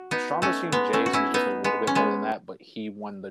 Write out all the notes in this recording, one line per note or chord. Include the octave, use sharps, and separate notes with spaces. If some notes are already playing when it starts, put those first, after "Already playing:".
Already playing: F#4
B3 D#4
A3 C#4
G#3 B3
A3 C#4
F#4
C#4 E4
B3 D#4
G#3 B3
C#4
G#3 B3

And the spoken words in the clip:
Strong Machine J's was just a little bit more than that, but he won the